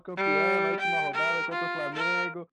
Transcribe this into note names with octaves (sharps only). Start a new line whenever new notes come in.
G3
G5
A#4
F4
A#4